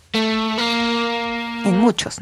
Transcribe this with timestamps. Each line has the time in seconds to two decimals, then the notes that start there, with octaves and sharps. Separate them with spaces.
0.15 A3
0.58 A#3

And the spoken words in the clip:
en muchos,